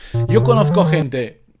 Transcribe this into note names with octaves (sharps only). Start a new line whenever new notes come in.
A#2
A#2
C3
D3
F3
D#3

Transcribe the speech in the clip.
yo conozco gente,